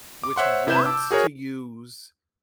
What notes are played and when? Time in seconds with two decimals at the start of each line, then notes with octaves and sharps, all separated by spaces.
0.24 D6
0.36 C5 C#5 E5 F#5 C6
0.67 C3 E4 B4 G6 E7
0.85 A5 D6 E6
1.11 F#4 G#4 A#4 C#5